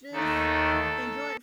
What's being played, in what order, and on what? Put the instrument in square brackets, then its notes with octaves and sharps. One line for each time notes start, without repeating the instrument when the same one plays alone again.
[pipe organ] D#2 D#3 A3 A4